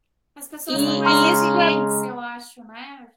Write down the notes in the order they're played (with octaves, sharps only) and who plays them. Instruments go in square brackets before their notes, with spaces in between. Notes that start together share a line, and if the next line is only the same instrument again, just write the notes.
[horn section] C#3 G#3
[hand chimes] A#5 C6 F6